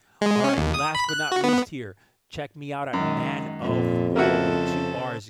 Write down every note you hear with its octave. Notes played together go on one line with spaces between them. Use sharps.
G#3
C#4
D#2
D#6
B5
F#6
F#4
B3
F#2 D#3 G#3
F2 A#2
C#3 A#3 E4 F#4 A4 C5